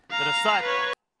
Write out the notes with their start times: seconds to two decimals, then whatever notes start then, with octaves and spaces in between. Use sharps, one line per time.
0.11 F5 A#5
0.62 B4 C#5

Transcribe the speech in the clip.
the disciple